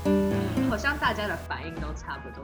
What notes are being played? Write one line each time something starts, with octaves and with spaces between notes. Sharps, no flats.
G3 D4
A2
C4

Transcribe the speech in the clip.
嗯，好像大家的反应都差不多。